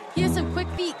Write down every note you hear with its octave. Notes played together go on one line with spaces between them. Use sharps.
E2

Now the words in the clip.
He has some quick feet.